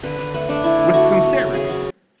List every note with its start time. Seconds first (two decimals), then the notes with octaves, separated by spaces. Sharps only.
0.03 D3 B4
0.19 D3
0.34 A3 B4
0.49 A3 D4
0.64 D3 E4
0.78 D3
0.94 A3 F#4
1.09 A3
1.23 B3
1.39 C#3
1.54 C#3 G#4
1.69 F#3